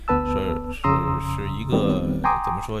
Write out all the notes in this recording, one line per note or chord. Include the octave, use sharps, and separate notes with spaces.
D2 B3 B4 A5 E6
F2 C#3 A#5 C6 D#6 E6
D#3 G3 B3 C4
G5 G#5 A#5 C6 D6 D#6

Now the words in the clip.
是是是一个怎么说？